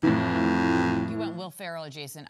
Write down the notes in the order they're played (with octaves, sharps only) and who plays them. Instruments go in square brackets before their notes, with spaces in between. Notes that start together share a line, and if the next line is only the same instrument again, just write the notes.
[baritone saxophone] F2 [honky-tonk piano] A2 E3